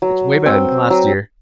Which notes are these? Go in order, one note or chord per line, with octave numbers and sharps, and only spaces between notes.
F#3
C4
F#3